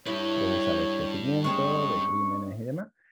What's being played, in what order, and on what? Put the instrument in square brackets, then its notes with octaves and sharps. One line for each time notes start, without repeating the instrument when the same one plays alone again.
[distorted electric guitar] G2 B4 [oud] E4 [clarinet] C#5
[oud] G#3 C4 C#4 [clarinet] C#6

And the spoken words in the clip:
de desabastecimiento, de crímenes y demás.